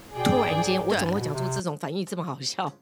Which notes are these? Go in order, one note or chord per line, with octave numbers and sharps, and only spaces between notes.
B2 G#4 D5 G5
G2
G#2
G2
G#2
G2
G2
G#2
B2
C3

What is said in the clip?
突然间，我怎么会讲出这种反应这么好笑？